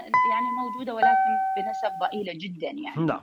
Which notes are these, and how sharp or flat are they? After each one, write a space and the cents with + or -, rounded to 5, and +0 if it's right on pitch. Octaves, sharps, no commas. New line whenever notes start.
B5 +30
G5 -40